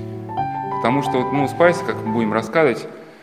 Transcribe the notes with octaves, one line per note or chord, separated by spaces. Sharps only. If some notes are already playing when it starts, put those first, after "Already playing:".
Already playing: A2 F#3
F#3
A5
C#3 G5
A5
G3
B5
C#3 A5
G5
G3
B5
F#5
A2 G5
E3 G3 B5
B5
A2 B5
A5
E3 G3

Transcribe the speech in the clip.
Потому что, вот, ну, спайс, как будем рассказывать,